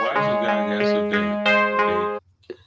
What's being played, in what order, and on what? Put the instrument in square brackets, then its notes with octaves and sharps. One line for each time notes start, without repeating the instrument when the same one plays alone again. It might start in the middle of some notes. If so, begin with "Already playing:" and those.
Already playing: [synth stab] C#5
G#3
G#3
G#3
G#3
G#3 C5
G#3